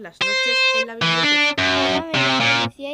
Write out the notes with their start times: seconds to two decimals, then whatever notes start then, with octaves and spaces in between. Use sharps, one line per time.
0.22 C5
1.02 E3
1.23 D4
1.58 F#2
2.15 C3
2.40 A#2